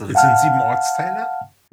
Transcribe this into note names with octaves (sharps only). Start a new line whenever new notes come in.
F5 F#5 A5 F6